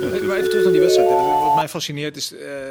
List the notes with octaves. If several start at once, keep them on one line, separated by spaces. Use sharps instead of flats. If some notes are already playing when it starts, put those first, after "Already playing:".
Already playing: F#4
F#4
F#4
A4
F#4
A4
C#5
D#5
F5
A5
F#5
A5